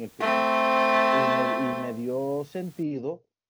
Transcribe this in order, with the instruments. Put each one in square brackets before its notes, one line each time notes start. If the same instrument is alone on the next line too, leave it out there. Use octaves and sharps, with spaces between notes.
[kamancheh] A3 C4